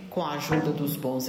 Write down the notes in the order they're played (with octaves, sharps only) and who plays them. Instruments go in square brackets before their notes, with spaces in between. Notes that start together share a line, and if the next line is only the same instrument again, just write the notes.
[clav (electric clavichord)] A2 A#3 B3 [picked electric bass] D#3 E3 G3